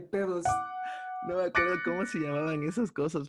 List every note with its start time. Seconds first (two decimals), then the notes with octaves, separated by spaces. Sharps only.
0.45 F#5 D6
1.55 D6 F#6 A6 A#6 C#7 D7